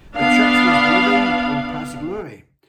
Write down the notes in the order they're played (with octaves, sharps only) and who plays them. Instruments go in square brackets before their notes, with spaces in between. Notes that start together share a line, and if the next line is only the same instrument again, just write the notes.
[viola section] B3 D4 F5